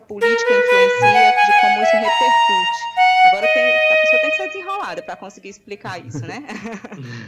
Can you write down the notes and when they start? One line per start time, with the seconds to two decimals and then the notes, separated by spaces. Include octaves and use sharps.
0.21 A#4
0.45 B4
0.67 B4
1.02 G#5
1.14 F#5
1.36 G#5
1.49 G#5
1.59 F#5
1.81 E5
2.05 B5
2.09 A#5
2.97 F#5
3.42 D#5